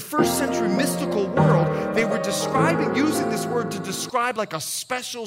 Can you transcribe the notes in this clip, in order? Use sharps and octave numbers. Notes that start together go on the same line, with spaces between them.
F2 C3 F3 A#3 F5 G5
D#5 F5
C#5 D#5
C5 D5
D#2 D#3 G3 B4 C#5
A#4 C5
A4 B4
C5 D5
C#5 D#5
C#5 D#5
C5 D5
G#4 A#4
A2 E3 A3 C4 A#4
B4
G#4 A#4
F#4
F4 G4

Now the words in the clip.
first century mystical world, they were describing, using this word to describe like a special